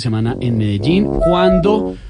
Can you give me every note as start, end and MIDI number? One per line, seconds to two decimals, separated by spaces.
0.24 0.66 30
0.78 1.20 37
1.20 1.59 76
1.62 1.88 42